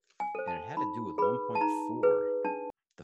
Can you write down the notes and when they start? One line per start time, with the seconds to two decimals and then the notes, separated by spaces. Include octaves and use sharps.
0.20 G#5
0.35 A4 C5
0.48 A5
0.77 D#4 B5
1.18 G#4 B4 B5
1.55 A5
1.61 D#4 A#5
2.03 G#4 B4
2.45 D4 A5